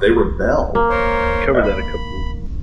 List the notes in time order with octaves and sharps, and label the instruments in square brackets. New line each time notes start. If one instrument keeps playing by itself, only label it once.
[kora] A#3
[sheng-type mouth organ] A#4 C5 C#5
B5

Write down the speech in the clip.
They rebelled. we covered that a couple